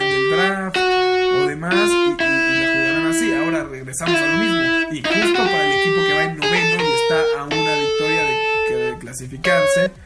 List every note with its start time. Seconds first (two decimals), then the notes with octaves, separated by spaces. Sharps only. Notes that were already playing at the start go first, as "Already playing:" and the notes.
Already playing: G4
0.76 F#4
1.72 F4
2.20 E4
4.08 F4
4.14 E4
5.05 D#4
5.10 E4
5.22 F4
5.35 F#4
5.46 G4
6.43 G#4
6.55 A4
6.80 A#4
7.52 A4
9.45 C#5